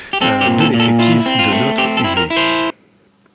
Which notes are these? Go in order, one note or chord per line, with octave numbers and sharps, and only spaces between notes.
G4
C4 A4
G4
A#2
A4
A#2
A4
E4 F4
C4
F4
A3
C4 G4
A4
E4
A#4
E4
C5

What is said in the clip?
de l'effectif de notre UV.